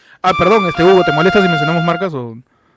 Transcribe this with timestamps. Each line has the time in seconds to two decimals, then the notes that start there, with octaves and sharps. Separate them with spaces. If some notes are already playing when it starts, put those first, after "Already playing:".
0.32 D6
0.76 F5